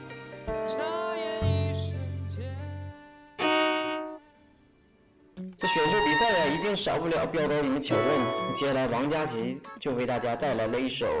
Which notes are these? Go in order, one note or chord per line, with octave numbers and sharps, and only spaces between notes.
A3 D#4
F#2 C#3
D#4 F#4
A#5
A2 E4 F#4 B4 C#5 E5 C#6